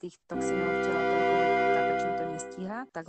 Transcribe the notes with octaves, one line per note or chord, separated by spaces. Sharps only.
C2 G4 B4 F5